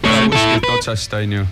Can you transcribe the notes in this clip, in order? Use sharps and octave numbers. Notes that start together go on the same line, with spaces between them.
A3 C#5
E4 A4
B4